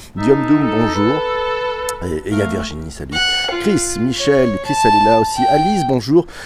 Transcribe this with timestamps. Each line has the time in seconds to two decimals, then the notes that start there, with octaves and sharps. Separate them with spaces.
0.18 D#4 A#4 E5 A5
0.61 A4
0.95 B4
2.31 A3 A#3 A#4 F5
3.13 F#5
3.52 F4
4.17 C#5
4.66 A5
5.35 G5